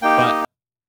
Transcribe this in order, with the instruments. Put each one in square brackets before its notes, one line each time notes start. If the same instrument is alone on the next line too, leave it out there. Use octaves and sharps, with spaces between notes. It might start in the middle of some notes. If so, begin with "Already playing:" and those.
[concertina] A#3 D#4 G4 G5
D#5